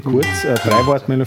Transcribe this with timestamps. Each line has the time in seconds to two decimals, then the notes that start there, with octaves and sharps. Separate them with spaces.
0.23 G4
0.56 F5
0.71 C6